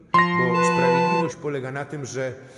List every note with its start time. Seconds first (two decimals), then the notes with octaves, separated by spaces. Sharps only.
0.14 F3 C6 A#6
0.54 B4 A5